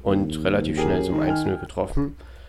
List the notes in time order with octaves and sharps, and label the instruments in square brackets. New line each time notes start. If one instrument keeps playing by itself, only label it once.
[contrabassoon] D#2
[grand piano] G4 G#4 A#4
[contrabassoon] F#2
D#3
[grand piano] G5 G#5 F6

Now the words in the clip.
Und relativ schnell zum 1-0 getroffen.